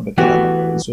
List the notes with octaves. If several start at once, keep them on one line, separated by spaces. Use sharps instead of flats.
E3 A3 B3 F#4 G4